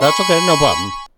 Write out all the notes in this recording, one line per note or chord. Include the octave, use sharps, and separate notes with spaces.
G#5 B5 C#6